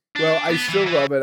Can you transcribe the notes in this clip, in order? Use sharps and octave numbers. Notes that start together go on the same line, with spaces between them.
D4
B3
E3
E3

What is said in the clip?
well, I still love it.